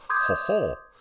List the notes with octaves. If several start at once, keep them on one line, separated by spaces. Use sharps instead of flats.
C6 D6 D#6 G6 G#6